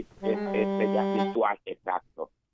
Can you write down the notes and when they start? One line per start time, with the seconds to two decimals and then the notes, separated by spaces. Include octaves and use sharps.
0.23 G3
0.35 G#3
0.47 G3
1.18 G3